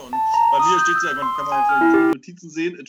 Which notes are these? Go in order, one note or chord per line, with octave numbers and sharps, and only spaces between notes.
A5
A#5
D#6
G6
E6
C6
D#6
G#5
F6
E4
G4